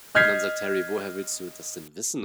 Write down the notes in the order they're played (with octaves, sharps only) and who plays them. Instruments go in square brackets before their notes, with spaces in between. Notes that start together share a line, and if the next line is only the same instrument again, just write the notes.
[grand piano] D#5 F6 G6 G#6 B6 C7